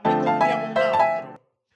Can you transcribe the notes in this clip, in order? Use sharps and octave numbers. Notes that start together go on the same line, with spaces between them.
D3 F3 A3 C4 A5
F5 A5
E5 G#5
C5 E5
A5
E5 G#5